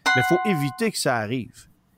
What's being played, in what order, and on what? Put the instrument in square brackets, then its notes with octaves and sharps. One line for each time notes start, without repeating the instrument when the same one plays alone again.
[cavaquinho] F#5 B5 C6